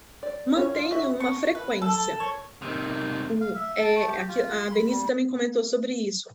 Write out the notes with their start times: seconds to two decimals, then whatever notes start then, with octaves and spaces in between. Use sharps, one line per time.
0.23 D5
0.55 C#4 C#5
0.74 F4
0.91 F#4 E5
1.20 C#6
1.55 B4
1.82 A4
2.20 C#5
2.62 C3 D#3
3.41 F5
3.55 E5
3.80 A5
3.95 A3
4.07 G4
4.28 F4
4.53 C6
4.72 B5
4.90 G3